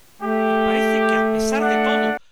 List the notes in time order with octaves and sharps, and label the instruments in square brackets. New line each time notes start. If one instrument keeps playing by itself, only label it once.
[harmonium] A3 [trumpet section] G4
[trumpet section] D4 F#5